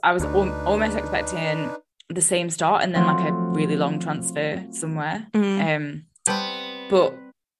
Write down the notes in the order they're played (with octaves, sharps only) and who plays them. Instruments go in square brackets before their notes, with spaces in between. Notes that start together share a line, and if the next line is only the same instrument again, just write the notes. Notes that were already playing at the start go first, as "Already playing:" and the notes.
[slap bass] D2 [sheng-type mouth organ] D4 D#4 B4
[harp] F3 F#3 A3 C4 F4 F#4
[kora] G3 C4 [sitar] B3 [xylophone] B4 A5 G6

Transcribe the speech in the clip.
I was al- almost expecting the same start and then like a really long transfer somewhere. Mm. Um but